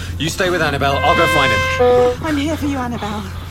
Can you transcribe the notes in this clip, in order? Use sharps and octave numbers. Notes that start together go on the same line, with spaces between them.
C5
B3